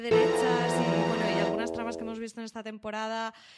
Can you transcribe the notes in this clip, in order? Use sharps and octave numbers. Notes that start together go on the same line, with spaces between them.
E2 E3 F3 A4 A#5